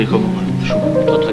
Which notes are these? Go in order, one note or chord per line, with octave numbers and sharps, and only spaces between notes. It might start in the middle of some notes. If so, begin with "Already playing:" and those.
Already playing: C3
F#3
C3
D#5
D#3 D5
C5
A#4